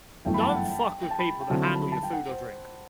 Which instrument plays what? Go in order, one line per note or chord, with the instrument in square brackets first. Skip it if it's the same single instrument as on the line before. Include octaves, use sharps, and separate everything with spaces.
[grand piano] G1 F#2 E3 A3 [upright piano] G5
[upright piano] B5
A5
F#5
G5
G5
A5
B5
G5
[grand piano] D3 F#3 C4 E4 [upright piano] A5
[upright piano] B5
A5
B5
A5
G5
F#5
C5